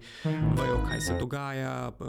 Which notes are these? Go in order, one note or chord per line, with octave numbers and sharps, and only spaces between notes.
D#3
A1
B4
G#1
A#6
F2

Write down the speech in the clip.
vejo, kaj se dogaja,